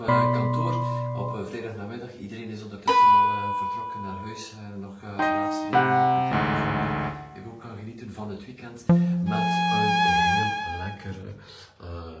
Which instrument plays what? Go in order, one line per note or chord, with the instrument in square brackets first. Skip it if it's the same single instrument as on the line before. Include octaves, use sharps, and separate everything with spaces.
[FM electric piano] B2 D5 B5 C6
[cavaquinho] B4 B5
[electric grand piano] D#4 D#5 [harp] G5 C6
[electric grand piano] C3 [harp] G4 F#5 B5
[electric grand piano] A1 D2 G#2
[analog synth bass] F3
[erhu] G#5